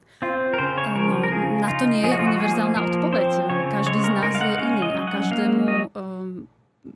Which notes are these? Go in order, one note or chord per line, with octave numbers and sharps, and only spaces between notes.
C4 F4
A#4
C#3 C5
C#5
F3 A#4
A#4
C#3 G#4
D#4 F4
F3 G#4
F#4
F4
F#4
A#3 G#4
F3 A#4
C4 C5
C#3 C#5
G#3 C#5
A#4
D#4 A#4
F5
F#5
C#4 F5
D#5
F#3
F#5
A#3 F5
F#3 D#5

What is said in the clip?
Eh, no, na to nie je univerzálna odpoveď. Každý z nás je iný a každému